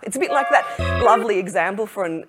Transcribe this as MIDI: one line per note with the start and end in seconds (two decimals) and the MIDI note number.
0.28 0.74 73
0.28 0.74 77
0.28 0.74 86
0.79 1.02 41
0.79 1.08 72
0.79 1.08 73
0.79 1.02 76
0.79 1.02 87
1.04 1.23 67
1.04 1.23 70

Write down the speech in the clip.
It's a bit like that lovely example for an.